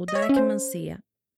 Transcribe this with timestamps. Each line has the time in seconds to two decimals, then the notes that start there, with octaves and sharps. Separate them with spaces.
0.08 D#5
0.15 C#5
0.22 E5
0.29 C#4
0.36 C5